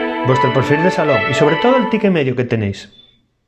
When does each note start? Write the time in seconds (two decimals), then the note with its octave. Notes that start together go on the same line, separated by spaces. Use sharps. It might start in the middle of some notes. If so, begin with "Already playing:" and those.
Already playing: B3 E4 A4
0.30 A3 D4 A4 B5
0.69 A5
1.09 D4 A4 E5
1.47 B5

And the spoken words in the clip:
vuestro perfil de salón y sobre todo el ticket medio que tenéis.